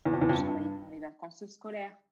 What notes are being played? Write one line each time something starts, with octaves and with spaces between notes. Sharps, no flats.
E2
F2
E2
F2
G2